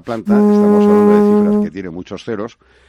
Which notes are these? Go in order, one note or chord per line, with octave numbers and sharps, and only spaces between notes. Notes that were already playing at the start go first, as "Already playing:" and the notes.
G#3